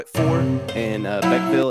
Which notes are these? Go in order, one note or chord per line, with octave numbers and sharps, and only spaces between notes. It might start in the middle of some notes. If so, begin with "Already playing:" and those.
F#2 C3
C5
F#3 E4